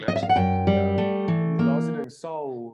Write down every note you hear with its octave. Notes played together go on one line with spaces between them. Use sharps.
D#5
E5
F5
F#5
F#2 G5
G3
A3
E3
A#3